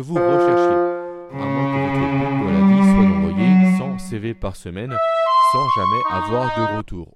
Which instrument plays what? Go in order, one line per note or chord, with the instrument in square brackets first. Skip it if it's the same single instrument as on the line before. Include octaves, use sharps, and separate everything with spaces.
[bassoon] F3
[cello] C#3
G3
F#3
[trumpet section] E5
C6
C#6
D#4
D#4